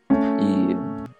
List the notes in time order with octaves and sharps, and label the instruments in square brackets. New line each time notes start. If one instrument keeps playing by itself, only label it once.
[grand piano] A3 C#4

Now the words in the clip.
e,